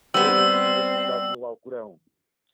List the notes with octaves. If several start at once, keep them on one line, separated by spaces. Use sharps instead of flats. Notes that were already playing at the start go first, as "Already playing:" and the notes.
G3 B3 C4 E6